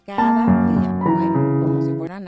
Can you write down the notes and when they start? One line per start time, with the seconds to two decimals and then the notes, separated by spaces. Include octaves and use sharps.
0.18 A#3 A5
0.47 F#2
0.76 F#2
1.01 B5
1.06 E3 A#5
1.34 C#3
1.64 E3